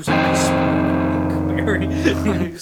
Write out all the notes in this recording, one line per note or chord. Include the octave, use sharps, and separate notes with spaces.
F2 D#3 C4 D#4 C5 G5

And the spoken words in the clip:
It's like I spoiled your milk Barry.